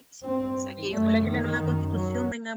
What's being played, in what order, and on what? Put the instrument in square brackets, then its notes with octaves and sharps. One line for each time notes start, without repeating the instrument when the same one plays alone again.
[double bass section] G2 C4
F#2 A3
D#3
F#2
F#3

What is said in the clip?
requisitos. y ojalá que la nueva constitución venga